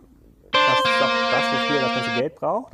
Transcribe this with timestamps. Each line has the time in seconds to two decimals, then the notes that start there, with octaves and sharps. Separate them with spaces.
0.55 D4 C5
0.85 A#3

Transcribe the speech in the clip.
das ist auch das, wofür ihr das ganze Geld braucht.